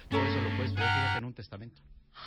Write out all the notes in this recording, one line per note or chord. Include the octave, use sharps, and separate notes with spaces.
G2 A3 A#3 C#4 A4 A#5
G#4 F#5 G5 A#5 F6